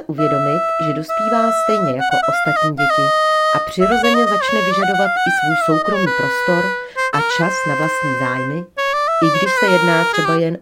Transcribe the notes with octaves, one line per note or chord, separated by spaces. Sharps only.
E5
E5
F#5
F#5
E5
F5
F5
D#5
F5
D#5
E5
F#5
C#5
D#5
D#5
C5
C#5
D5
F#5
F#5
F5
F#5
G5
F#5
F5
E5
D#5
D#5
C#5
B4
C5
A4
A#4
B4
C5
C#5
D5
E5
D5
C#5
C5
B4
A#4
G#4
G4